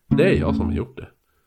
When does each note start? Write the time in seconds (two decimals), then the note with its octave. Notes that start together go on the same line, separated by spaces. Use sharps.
0.11 C#3 A3 C#4
0.35 E2
0.46 A3 C#4
0.59 E2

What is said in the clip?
Det är jag som har gjort det.